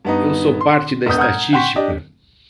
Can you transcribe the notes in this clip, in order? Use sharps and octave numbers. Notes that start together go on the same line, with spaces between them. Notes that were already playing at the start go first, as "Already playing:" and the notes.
G2 B3 D#4
C6
E1 B3 D4 D#6 G6
F#5 A#5 D#6 F6 G6 G#6
F#5 G5 C6 C#6 B6
D4 G4 D#5